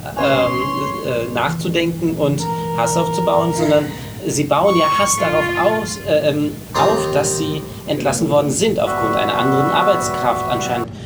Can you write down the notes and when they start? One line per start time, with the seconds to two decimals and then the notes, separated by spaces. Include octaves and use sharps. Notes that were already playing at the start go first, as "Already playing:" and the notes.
0.17 C#4 B4 C#5 G#5 C6
1.47 E3
2.40 A#4
4.66 C#6
5.20 F4
6.75 D#2 A#3 C4 F4 D#5 A#5
8.86 G3 B3 F#4 E5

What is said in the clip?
ähm, äh, nachzudenken und Hass aufzubauen, sondern sie bauen ja Hass darauf aus, äh, ähm, auf, dass sie entlassen worden sind aufgrund einer anderen Arbeitskraft, anscheinend